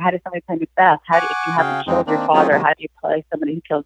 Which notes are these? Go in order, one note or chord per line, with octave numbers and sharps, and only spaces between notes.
F#5 G#5 C#6 D6
C#3 F#4 G#4 F5 G5
F2 E3 G#3 C4 D#4
D#3 A#3 C4 D4
F#3 A3 C4 C#4 F4 G#4
C3 F#3 G#3 A#3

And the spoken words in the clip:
How does somebody play macbeth? How do if you haven't killed your father how do you play somebody who kills